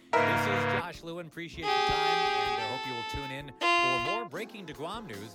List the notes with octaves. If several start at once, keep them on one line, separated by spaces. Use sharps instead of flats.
G#2 C#3 A#3 D#4 A#4 B4 E5
G4 G#4
A4
F4